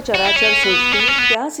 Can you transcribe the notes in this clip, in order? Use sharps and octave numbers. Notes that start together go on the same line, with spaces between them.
F#4
E4
C#4
B3
C#4
B3
C#4
B3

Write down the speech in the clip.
चराचर सृष्टी त्याच